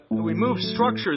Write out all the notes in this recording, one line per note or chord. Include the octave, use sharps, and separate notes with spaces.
A2
A2
F#3
A3
A2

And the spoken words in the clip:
we moved structure